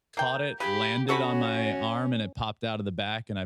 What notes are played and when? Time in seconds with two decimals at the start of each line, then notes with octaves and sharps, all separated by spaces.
0.17 A#3 G5
0.60 C#3 G4 B5
1.08 C#4 F#4 A4 C#5 B5